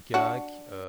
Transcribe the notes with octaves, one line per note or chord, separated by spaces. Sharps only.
D4 F#4